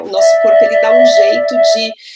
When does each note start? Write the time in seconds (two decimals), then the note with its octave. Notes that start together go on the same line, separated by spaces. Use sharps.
0.15 D5 E5